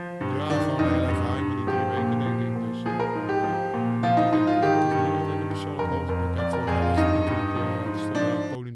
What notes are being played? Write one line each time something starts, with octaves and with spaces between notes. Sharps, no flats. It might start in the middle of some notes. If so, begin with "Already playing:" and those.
Already playing: F3
G2
D#3 D4
F2 D#4
G2
G2
F3 G4
A#2
F3
A#2
F3 G#4
A#4
G#2
G4
F3
A#2
F3 F4
D#4
G#2 D#4
F4
D#3 G4
G2
D#3
G2
F2 A#4
F2 A#4
F2 D5
A#4
F2 G#4
F4
G2 D#4
G2
F3
G#2
F3 D4